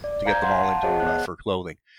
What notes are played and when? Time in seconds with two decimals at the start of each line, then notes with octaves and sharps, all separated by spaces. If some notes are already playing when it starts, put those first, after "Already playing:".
0.04 D5
0.25 C5 F5 G#5 A#5 G6 G#6
0.42 F5 F#5 C6
0.64 A5
0.82 G#4 C5 C#5 D#5 F#5 A5
1.00 B3 F#6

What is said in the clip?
to get them all into uh, for clothing.